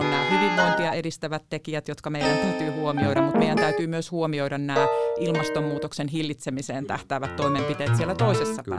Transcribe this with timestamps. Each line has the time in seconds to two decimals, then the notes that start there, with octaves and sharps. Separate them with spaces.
0.01 B2 G#4
0.31 C#4 D4
0.57 C#2 D#5 G5 G#5 A#5 F#6
2.21 C4 D#4 A4 G5
2.97 G#2 G5
3.16 E4
3.34 G#3 A#3 F4
3.57 G#4 D5
4.76 A#4 D5 E5 A5 D#6
5.35 D#4 C6
7.25 F2
7.42 C#5
7.58 D3
7.74 F#3
7.86 A#2
7.98 E2
8.19 B2
8.34 A3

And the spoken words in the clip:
on nämä hyvinvointia edistävät tekijät, jotka meidän täytyy huomioida, mutta meidän täytyy myös huomioida nämä ilmastonmuutoksen hillitsemiseen tähtäävät toimenpiteet siellä toisessa Kyllä.